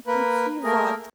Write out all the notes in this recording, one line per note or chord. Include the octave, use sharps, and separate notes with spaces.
A#3 B4
A3 A#3 G#4 A#4